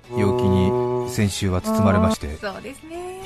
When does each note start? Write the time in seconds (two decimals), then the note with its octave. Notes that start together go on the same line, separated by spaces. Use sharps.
0.09 B2
1.64 A3
1.91 G#3
1.98 A3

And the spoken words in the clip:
陽気に先週は包まれましてそうですね。